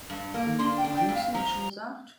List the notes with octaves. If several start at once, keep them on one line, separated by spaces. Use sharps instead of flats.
G2
A#3
D4 C6
G5
D4
G5
F2
F5
F3 A#5